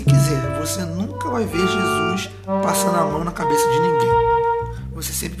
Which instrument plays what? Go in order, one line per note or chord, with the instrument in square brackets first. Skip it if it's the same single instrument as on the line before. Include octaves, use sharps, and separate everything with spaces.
[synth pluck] C#3 [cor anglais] E4
[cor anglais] B4
[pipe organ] A2 A3 F#4 G4 D6 F6
[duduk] G3
A#4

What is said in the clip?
quiser, você nunca vai ver Jesus passando a mão na cabeça de ninguém. Você sempre